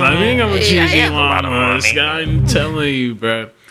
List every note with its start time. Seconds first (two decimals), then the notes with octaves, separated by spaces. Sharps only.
0.08 F2 B2
2.26 C2 G#2
2.62 E2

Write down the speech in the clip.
I think I'm gonna choose Yeah, I have a lot Elon of Musk. I'm telling you, bro.